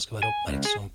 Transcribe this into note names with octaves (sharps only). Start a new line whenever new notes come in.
G#5
C#2
G#4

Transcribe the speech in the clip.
skal være oppmerksom